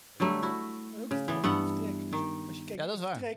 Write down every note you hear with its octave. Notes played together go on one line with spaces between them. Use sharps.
D3 F#3 G3 A3
E4 F#4
C#3
E3 B3
G2 B3 A4 F#5
D#3